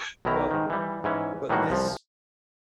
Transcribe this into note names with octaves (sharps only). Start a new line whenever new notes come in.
B1 B2 D#3 E4 A#5
G#2 D#3
E3 G3
G#2 E3 C#4
A2 D#3 E3 G3 A#3 F#4
C2 F3